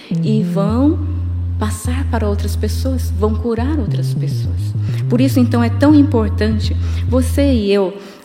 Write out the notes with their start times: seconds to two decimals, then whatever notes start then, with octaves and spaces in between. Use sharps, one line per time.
0.11 E3
0.26 C#3
0.40 F3
0.55 E3
0.70 F2
1.85 E2
3.58 E2
3.87 C3
4.16 C#3
4.31 A#2
4.45 F2
4.59 G#2
4.75 G#2
4.89 A#2
5.03 C3
5.18 A#2
5.32 G#2
5.61 G2
5.90 G2
6.19 E2
6.30 F2
6.41 E2
6.52 F2
6.64 E2
6.76 F2
6.86 E2
6.98 F2
7.08 E2